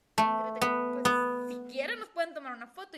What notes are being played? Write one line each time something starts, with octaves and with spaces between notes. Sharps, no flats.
A3
B3
B3